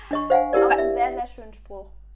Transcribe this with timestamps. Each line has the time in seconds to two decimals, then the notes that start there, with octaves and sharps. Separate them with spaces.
0.11 D4 D#5 C#6
0.30 C5 F5 F#5 G#5
0.53 E4 G4 A#4 D5
0.78 E5